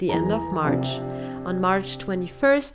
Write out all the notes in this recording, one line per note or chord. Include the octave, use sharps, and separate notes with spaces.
E2 G#4 A#5
C3 F3 D4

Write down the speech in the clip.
the end of March. On March 21st,